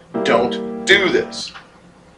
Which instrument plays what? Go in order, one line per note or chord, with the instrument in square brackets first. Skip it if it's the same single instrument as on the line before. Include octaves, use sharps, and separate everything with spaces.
[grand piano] G3 A#3 E4 G4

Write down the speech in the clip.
Don't do this.